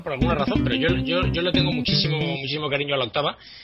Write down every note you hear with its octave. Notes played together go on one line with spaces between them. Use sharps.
C2 B2 B3
A3
G3
B3
C2 B2 D4
C4
C2 B2 C4
C2 B2
D2 D3 C4
B3
D2 D3 G3
D3
E3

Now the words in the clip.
Por alguna razón, pero yo, yo, yo le tengo muchísimo, muchísimo cariño a la octava,